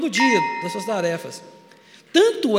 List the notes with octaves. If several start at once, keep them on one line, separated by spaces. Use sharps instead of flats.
A#5 A#6 C7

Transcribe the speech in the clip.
do dia, das suas tarefas. Tanto